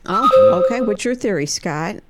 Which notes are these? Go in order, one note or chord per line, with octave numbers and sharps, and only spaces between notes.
E6
D#6
C5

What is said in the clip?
Oh, okay. What's your theory, Scott?